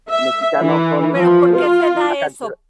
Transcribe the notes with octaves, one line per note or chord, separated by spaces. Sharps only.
E5
E3
F3
F4